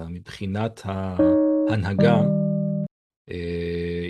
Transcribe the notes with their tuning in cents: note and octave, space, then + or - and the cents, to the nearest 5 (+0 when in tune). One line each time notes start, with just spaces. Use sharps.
D#4 +0 C#5 +0
D#3 +0 G3 +0 D5 +30